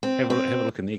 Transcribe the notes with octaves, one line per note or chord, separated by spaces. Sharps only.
C4
C4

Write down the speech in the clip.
have a have a look in there.